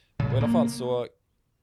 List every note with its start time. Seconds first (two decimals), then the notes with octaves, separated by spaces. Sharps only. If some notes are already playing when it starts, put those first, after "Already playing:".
0.20 C#3
0.30 A#2
0.41 A#3